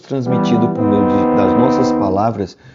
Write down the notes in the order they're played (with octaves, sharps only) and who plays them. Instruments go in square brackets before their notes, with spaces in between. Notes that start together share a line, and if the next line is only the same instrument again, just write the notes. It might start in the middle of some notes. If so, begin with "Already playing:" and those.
[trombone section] E3 G3 B3
D#2 B3 C4 D#4